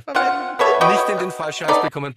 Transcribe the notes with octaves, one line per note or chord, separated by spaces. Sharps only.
C4 F4 F#5
B3 A4 C#5 E5
F#4 B4 D#5 G5
B3 D#4 A4 D5